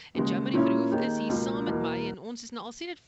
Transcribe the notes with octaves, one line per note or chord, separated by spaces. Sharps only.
D#2 C#3 G#3
A#2 A#3 C#4 E4
D#2 D#3 A#3 D#4 G#4
C#2 B2 A#3
E2 B2 A#3